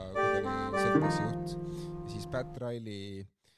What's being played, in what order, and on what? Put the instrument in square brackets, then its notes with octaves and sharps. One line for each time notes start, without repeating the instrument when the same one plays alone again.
[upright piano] A3 [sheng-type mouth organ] G4 D5
[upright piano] A3 [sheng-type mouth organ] C4
[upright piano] G3 [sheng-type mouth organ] G4 D5
[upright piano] D#3
[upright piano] F3 [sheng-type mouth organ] D#4